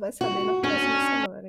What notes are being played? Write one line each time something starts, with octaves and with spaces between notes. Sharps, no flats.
F#4
C#4 D4